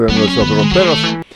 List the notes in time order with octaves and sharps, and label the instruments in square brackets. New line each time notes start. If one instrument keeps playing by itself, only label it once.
[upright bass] F#3 [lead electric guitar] B3
[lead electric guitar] C#4
C#4
[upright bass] D#3 [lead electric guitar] B3
[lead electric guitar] G#3
[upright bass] D#3 [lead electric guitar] F#3
[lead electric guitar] G#3
A3
[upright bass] E3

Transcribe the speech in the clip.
de nuestras fronteras.